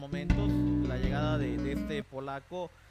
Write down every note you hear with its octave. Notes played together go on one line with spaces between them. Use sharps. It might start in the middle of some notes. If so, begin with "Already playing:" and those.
F3
B1 D4
B2
B1
F#3
B1 D4
B2
B1
F#3
G#3